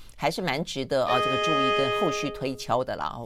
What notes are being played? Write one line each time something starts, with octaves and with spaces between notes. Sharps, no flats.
G#4 D#5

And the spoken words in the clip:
还是蛮值得啊这个注意跟后续推敲的啦。